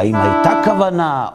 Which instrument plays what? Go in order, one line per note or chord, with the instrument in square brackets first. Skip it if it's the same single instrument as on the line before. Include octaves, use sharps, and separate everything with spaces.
[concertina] D4 [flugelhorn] E4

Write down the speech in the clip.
האם הייתה כוונה